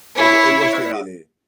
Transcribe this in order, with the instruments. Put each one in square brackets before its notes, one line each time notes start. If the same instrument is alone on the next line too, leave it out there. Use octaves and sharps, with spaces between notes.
[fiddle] E4 C#5